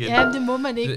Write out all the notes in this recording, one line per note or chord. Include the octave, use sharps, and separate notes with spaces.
F6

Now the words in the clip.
ind. Ja, men det må man ikke.